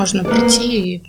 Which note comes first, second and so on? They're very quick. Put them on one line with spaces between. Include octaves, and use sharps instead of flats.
D5 B3 A#3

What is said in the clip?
можно прийти и...